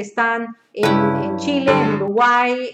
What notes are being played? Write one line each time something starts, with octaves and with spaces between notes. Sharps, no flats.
G2 C#3 C#4 E4 G4 B4
F#3
G2 D3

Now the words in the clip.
están en Chile, en Uruguay,